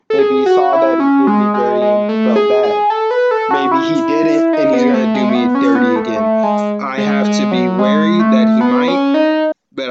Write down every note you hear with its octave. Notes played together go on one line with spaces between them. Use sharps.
A4
G#4
F#4
E4
C#4
G#3
G#3
G#3
A3
G#4
G#4
A4
B4
A4
F#4
E4
D#4
B3
A3
G#3
A3
B3
C#4
B3
A3
A3
G#3
G#3
G#3
F#3
G#3
A3
B3
C#4
D#4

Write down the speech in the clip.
Maybe he saw that he did me dirty and he felt bad. Maybe he didn't and he's gonna do me dirty again. I have to be wary that he might, but